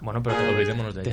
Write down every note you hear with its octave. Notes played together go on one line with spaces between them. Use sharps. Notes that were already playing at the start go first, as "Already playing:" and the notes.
A#2 G#4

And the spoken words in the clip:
Bueno, pero te, Olvidémonos de te ella.